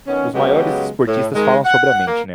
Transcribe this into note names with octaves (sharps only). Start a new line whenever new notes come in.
D#3 B3 C#4
C#3 F#3 G#3 B3 G4
A2
D#3 G#3
F#5
A#3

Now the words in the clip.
os maiores esportistas falam sobre a mente, né?